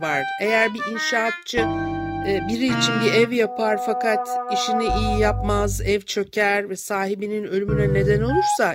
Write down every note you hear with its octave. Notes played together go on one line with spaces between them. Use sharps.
G5
B4
D5
D#4
F4
G1 G2 D#3 E4 G5 C#6
C3 D#3 A#3 F6
B3
G#1 G2
C2 D3 B4
G#5 G6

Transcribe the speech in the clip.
var. Eğer bir inşaatçı e, biri için bir ev yapar fakat işini iyi yapmaz, ev çöker ve sahibinin ölümüne neden olursa